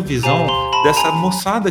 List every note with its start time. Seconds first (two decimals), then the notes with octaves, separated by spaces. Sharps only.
0.23 G4 C5 F5 G#5 A#5
0.48 A#5 C6
0.73 A5 B5
0.97 G#5 A#5